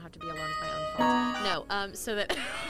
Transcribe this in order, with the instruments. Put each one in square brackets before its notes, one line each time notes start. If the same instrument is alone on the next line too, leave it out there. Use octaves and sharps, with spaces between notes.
[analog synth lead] D#5
[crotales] D#6 A#6 B6
[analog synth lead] D#5
[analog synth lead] B3 [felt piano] D#5 A#5 C#6 [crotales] D6 G#6 F#7
[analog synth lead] G5 [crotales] D#6 F#6 D7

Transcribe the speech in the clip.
have to be alone with my own thoughts. No, um, so that